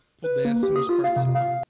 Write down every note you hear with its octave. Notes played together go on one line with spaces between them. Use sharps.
B4
A#3
G4
D#6
F4
F5
C3
F5